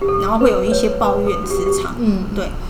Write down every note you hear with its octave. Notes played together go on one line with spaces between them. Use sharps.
G4
A4
B4
B4
C#5
B4
A4
F#4
G4
G4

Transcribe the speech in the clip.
然后会有一些抱怨磁场，嗯，对，